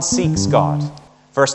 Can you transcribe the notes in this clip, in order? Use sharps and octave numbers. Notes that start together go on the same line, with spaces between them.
B3
D#3
G2
D3